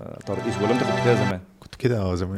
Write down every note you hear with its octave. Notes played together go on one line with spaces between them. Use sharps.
B2 G3 E5 G5 A5 B6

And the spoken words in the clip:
ترقيص ولا أنت كنت كده زمان؟ كنت كده آه زمان.